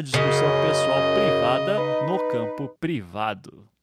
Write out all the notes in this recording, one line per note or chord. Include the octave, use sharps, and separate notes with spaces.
F#2 C#3 D#5
F#2
D#4 B4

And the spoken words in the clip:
discussão pessoal privada no campo privado.